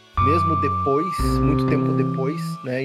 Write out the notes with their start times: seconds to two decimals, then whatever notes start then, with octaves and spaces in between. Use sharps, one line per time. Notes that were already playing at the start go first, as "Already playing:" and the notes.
0.17 F#2 D6
1.19 A#1 C3
1.68 E3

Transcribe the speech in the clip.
mesmo depois, muito tempo depois, né?